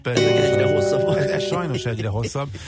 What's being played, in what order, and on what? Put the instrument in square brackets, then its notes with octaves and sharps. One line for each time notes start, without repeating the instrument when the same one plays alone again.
[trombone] G3 [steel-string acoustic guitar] F#4 D#5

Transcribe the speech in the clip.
periódus- egyre hosszabbak. Ez, ez sajnos egyre hosszabb.